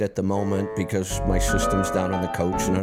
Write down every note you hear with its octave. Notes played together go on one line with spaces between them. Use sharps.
A2
F#1 C#3
B3 E4 D#6 F#6
B4 D5 D#6
E5 G5 A5
B2 G#3 A3 C#4 A4 A5